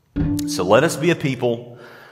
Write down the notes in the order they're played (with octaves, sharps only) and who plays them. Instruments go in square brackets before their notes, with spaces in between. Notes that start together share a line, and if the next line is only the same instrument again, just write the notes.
[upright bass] E3 D4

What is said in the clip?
So let us be a people